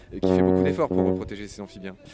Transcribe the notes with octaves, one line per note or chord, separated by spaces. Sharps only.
F#2
F#2